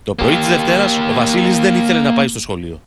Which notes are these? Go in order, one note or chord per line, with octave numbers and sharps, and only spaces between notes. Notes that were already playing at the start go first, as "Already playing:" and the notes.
A#3 G4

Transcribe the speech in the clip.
Το πρωί της Δευτέρας, ο Βασίλης δεν ήθελε να πάει στο σχολείο.